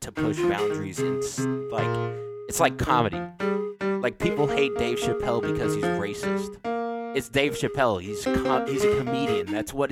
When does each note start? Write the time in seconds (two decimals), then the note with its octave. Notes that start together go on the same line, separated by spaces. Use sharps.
0.17 D#3 D#4
0.36 F4
0.43 F3
0.58 G#4
0.70 D#3
0.97 C3 G#4
1.38 C3 G#4
1.78 A#2
2.59 C3
2.87 D#3
3.13 F3
3.40 G3 G#4
3.80 G3 G4
4.21 G#3 G#4
4.29 A#4
4.36 G#4
4.49 A#3
4.76 A#3
5.02 A#3
5.22 G#3
5.43 D#3
5.63 D#3
5.83 F3
6.23 G3
6.64 A#3
7.45 A#4
7.66 G#4
8.06 G#4
8.26 C4 G4
8.45 C4
8.52 A#3
8.66 G#4
8.74 G4
8.80 G#3 G#4
9.07 A#3
9.26 G#4
9.47 D#4